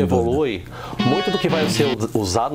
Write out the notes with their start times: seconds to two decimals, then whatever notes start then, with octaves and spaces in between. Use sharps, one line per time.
1.00 G#3 F#4
1.20 C#5
1.49 F#3 D4
1.61 A2
1.73 A#2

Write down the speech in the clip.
evolui, muito do que vai ser usado